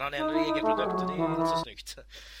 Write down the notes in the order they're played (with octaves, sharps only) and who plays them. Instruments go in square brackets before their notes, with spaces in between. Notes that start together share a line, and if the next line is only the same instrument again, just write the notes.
[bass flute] D#4
E4
D#4
A3
G#3
F#3
F#3
E3
D#3
E3